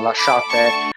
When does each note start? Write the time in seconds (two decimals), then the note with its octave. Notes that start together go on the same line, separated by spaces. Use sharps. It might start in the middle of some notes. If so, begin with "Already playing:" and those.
Already playing: A4
0.18 B5 D6
0.50 A3 D4 F#4 A4 A5 C#6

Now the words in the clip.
lasciate